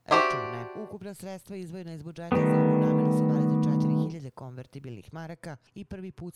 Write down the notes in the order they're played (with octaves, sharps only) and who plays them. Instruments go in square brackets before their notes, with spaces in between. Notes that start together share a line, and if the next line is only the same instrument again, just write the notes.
[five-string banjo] D4 F#4 G4 C5 E5
[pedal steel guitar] D#3 G3 A3 B3